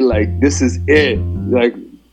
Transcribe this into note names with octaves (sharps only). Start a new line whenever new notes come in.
F2
G2
F2
G2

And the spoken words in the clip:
Like this is it. Like